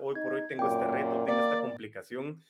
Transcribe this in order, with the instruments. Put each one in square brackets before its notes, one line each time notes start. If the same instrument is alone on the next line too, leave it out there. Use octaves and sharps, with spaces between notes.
[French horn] D#4 [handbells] G#6
[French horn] F#2 [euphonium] A#2 [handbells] G5 D6
[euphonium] A#3 [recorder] D5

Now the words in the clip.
Hoy por hoy tengo este reto, tengo esta complicación.